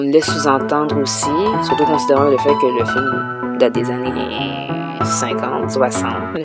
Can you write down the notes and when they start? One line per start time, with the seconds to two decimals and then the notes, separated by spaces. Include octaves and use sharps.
0.22 F#6
0.28 A2 E6
0.60 A3
0.91 A2
1.23 E2 B5
1.46 B5
1.53 E3
1.70 A5
1.82 B3 A5
1.94 B5
2.16 A2 C#6
2.38 A5
2.48 A3 B5
2.79 A2 E6
2.88 F#6
2.97 E6
3.12 B2
3.43 B3
3.75 B2
4.05 E2
4.38 C#3
4.69 E3
5.00 A2 E6
5.31 A3
5.63 A2
5.95 F#2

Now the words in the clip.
laisse sous-entendre aussi, surtout considérant le fait que le film date des années 50, 60, le